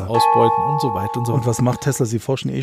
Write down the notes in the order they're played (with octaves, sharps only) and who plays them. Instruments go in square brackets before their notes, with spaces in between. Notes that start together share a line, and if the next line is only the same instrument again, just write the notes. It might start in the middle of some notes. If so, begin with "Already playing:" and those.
[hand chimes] A#4 G#5 A5 C#6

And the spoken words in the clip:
ausbeuten und so weiter und so Und was macht Tesla? Sie forschen eh